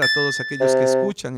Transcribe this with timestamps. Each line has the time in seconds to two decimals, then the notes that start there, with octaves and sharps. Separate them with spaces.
0.02 A6
0.60 C3